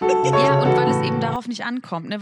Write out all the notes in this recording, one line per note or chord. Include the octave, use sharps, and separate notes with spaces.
F#3 F#4 A4
C#3
A4 C#5
C#3
E3 F#4 A4
A2